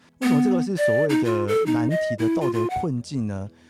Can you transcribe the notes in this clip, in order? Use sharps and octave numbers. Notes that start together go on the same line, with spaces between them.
B3
D5
D#4
F4
A4
D#4
D#5
E4
F4
F4
F#5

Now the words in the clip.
为什么这个是所谓的难题的道德困境呢？